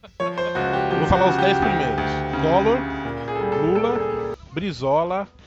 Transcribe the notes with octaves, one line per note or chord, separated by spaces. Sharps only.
F3 C#5
C5
C#2 F#4
G4
F3 G4
F#4
C#3
G4
D2
D2
C#3
C#3
A#2
G#4
A4
G3 G#4
A4
A#3 A4
A4
G#4
A#3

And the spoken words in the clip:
Vou falar os 10 primeiros. Collor, Lula, Brizola,